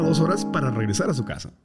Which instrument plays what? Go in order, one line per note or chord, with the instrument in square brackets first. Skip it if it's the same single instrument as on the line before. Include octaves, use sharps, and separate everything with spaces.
[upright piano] D#3 G#3 C#4